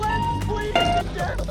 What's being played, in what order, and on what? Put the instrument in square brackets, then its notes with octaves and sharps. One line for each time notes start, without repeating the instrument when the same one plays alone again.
[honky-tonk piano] A#5
[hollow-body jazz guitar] F5 [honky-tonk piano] F7